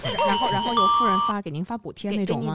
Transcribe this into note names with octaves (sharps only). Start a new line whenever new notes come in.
G7
A#5
F#7
A#5
G7
D6
C#6
F#7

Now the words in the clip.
然后，然后由夫人发给您发补贴那种吗？